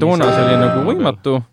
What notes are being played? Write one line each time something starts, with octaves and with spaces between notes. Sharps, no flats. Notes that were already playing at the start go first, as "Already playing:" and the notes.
C#3 F3 D#4 G4 E6